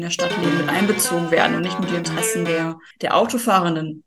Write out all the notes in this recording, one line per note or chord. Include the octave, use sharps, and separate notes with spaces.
C5
G3
C#3
A#2
B3
G3
F#2
F2
D#2
A3
E3